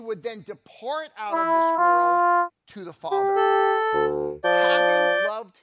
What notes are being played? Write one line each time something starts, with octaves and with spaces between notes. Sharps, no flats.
E4
F4
G4
A4
D2
F3 D5 G6